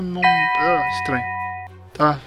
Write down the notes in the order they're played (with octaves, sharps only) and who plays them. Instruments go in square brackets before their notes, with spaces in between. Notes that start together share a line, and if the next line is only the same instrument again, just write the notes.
[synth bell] F#5 B5 A#6 B6 D#7